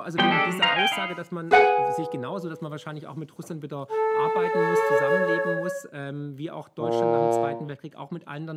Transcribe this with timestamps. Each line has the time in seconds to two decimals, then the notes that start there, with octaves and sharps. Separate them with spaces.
0.18 F3 G3 B3 G5
0.31 G#3 D4 G4 A4
0.46 F#3
0.62 D#4 B4 C5 F5 A#5
0.76 G5 G#5
0.92 D#4 F5 B5
1.51 G#4 B4 F#5 G#5
3.90 A4 A5
4.52 C#5
6.80 A#2